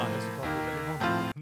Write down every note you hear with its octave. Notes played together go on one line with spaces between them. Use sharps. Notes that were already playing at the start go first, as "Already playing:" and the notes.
Already playing: A2 F3 A#3
D#2 D#3 A#3
A2 F3 C4 F4